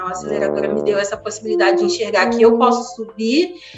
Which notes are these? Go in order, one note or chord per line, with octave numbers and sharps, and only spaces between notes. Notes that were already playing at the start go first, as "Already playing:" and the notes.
D2
F4
A#3